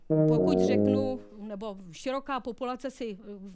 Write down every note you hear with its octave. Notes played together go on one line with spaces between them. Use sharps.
D#3
F#2
G#2